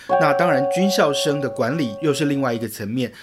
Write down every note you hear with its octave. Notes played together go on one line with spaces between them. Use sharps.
C#5 F#5 G5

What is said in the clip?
那当然，军校生的管理又是另外一个层面。